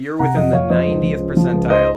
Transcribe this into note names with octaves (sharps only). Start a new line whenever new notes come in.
C3 F#5 A#5
F2 D#5 F#5
F2 C#5 F5
F3 C5 D#5
C#2
F3
C#3
F3
C#2
C5 D#5